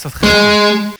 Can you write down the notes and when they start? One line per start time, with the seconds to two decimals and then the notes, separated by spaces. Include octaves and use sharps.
0.23 G#3